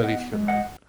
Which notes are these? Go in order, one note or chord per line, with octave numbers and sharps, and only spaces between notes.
B3 D#5 F#5
G#3
D#5 F#5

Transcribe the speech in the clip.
adicional.